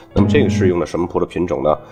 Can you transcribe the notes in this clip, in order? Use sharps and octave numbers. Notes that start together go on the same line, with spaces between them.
G2 A#2 G#3